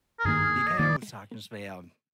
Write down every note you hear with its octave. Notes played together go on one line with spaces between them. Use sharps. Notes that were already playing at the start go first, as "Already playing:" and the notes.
A#4
G2 D#3 A#3 G#4
D#5
D#3 A#3 D5